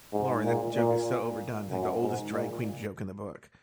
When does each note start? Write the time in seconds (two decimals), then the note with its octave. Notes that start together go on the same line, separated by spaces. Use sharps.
0.12 G#2
0.44 A#2
0.76 A#2
1.71 F#2
2.01 G#2
2.33 A#2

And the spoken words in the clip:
Lauren, that joke is so overdone. It's like the oldest drag queen joke in the book.